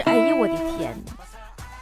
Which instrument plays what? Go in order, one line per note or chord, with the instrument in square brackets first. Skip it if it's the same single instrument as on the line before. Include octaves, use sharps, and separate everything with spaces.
[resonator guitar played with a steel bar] E4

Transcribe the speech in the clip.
哎呀，我的天哪！